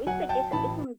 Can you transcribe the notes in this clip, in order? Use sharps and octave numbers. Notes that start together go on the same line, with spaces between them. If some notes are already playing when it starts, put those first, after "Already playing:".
F#3 F#5 G#5
G5 A5
A1 A5 B5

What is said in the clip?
viste que es, es un